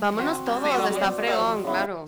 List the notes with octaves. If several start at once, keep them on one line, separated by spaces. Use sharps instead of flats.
C4 F#4
F#4 D5
D#5
C#3 E3 B3